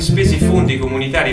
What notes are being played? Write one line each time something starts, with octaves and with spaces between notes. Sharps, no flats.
B2 D3 F3
E2 E3 G#3
E2 F3 A3
B2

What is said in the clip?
spesi fondi comunitari